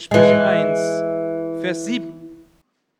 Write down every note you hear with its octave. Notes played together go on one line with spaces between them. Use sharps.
E3 G#3